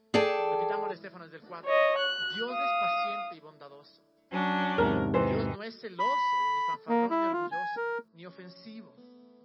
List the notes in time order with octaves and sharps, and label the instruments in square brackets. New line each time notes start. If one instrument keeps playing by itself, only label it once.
[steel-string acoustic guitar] G#4 A4 D5 G5 A5
[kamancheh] C#5 D#5
F#6
F5 D#6
[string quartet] F#3 C#4 D4
[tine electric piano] E2 G#2 C3 [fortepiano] A#4
[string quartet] D#3 [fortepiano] E3 C5
[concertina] B5
A#3
E4
F4
G#5
A#4